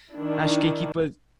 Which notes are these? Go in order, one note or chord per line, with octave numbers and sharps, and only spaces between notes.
D#3 D4 E4